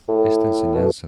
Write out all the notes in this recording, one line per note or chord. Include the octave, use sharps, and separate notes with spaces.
A2
B2